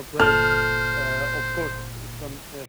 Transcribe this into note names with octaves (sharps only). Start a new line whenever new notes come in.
G1 A#2 A4 C5 F6